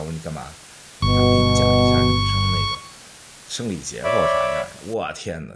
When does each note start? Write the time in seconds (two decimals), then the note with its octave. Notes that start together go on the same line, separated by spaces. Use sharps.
1.02 G1 B2 C#6
4.04 C#5 D5 E5 B5 D6